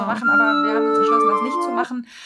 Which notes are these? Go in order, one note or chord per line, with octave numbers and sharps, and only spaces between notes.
D4 F6
E6
A4
E6
D4 D6
D6
C6
F4